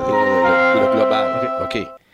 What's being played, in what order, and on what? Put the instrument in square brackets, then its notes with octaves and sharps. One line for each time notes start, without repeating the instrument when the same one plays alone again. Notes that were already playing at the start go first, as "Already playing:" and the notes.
Already playing: [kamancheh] C4
[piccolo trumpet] A#5
F5
E5